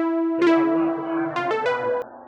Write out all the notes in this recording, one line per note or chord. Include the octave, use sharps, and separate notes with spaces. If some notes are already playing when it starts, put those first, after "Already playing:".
Already playing: E4
F4
E4
F4
A4
B4